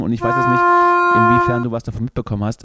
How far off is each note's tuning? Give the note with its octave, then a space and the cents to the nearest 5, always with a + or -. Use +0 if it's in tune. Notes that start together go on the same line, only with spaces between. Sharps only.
F4 +10